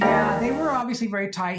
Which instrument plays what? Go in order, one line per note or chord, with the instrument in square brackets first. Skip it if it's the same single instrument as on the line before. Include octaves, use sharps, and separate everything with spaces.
[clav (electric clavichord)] D#2 G3 A#5